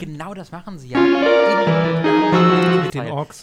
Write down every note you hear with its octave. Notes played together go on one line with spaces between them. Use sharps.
C#4 F4
A#4 D5
E3
D#4 G#4
F3 F#4 E6